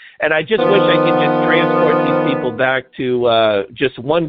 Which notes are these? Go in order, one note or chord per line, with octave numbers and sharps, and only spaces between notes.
D#3 F3 B3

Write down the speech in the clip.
And I just wish I could just transport these people back to uh, just one